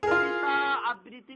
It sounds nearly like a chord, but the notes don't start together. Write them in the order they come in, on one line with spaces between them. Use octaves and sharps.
G#4 A#4 F4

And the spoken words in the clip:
কবিতা আবৃত্তি